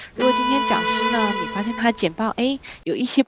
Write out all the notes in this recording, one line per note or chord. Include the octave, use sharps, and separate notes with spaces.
A3 B4